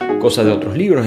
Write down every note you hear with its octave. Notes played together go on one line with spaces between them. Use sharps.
F#4
G#2 G#4
D#3 F#3 C#4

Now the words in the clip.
cosas de otros libros.